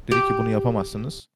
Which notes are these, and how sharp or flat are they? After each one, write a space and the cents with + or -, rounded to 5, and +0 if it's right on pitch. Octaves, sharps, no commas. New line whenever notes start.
G4 -10